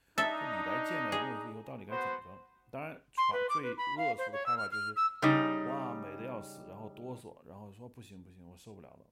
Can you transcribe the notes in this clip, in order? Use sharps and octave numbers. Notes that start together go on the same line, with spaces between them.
D4 D#4 A4 E5
G#4
B3 F#4 C5
C6
B4
D6
B4
B5
F5
C5
C#5
E6
F6
F6
E6
C#3 G3 D#4